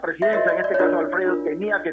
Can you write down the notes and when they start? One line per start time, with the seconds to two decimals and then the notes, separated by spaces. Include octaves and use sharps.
0.22 E5
0.32 F#4 A#4 C#5 D#5
0.48 D5
0.64 D5
0.74 C#5
0.79 D4 F4 A#4 D5
1.26 D4 F4 A#4